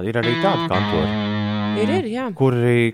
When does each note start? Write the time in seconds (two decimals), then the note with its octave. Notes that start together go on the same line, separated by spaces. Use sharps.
0.24 E3
0.74 G#2